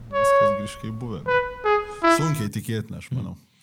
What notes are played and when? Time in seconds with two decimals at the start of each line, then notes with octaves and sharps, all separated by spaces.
0.13 C#5
1.27 B4
1.65 G#4
2.03 E4